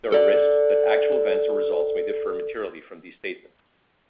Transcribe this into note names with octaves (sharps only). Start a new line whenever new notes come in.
A4 D5